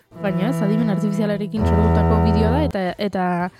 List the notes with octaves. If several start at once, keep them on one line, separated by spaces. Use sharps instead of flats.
E3
E2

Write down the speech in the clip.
baina ez, adimen artifizialarekin sortutako bideoa da, eta, eta